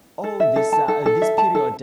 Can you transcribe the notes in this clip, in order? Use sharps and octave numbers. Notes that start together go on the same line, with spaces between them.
A4
E5
A4
A5
A4
A4
E5
A5
A4